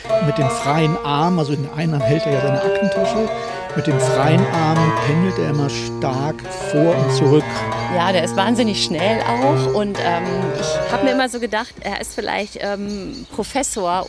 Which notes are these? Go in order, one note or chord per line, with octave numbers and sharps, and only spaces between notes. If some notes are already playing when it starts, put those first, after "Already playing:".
A#3
A3
A#3
A#3
A3
G3
G3
A3
A#3
A3
A#3
F#3
D3
C3
D#3
D3
C3
A#2
A#2
A2
A#2
F#3
G3
A3
C3
C3
A#2
A2
A#2
A#2
A#2
C3
A#2
C3
D3
D#3
F#3
G3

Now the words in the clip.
mit dem freien Arm, also in der einen Hand hält er ja seine Aktentasche, mit dem freien Arm pendelt er immer stark vor und zurück ja, der ist wahnsinnig schnell auch und ähm, ich habe mir immer so gedacht, er ist vielleicht ähm, Professor